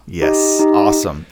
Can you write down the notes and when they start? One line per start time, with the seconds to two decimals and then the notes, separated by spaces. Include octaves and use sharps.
0.22 D#4 G4 D#5
0.59 D#4 G4 D#5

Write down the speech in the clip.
Yes, awesome.